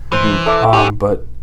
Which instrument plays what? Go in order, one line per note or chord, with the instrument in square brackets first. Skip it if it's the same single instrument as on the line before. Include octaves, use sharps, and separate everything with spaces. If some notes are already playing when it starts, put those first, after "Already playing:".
[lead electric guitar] E3 [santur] C5
[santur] A4 E5 D6
[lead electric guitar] F#2 C#4 [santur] G4 F#5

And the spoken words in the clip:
Mm-hmm. Um, but